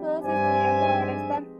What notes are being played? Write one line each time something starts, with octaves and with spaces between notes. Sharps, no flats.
G2 C5 D5 E5 G#5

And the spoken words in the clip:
todos estudiando ahora están,